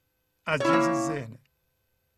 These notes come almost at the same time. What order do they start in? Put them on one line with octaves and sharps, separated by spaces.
C#5 E4 C#4 A#3